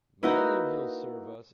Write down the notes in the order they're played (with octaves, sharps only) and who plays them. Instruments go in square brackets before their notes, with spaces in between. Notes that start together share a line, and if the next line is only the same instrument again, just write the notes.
[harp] A#3 E4 B4 [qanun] D#4 F#4 D#5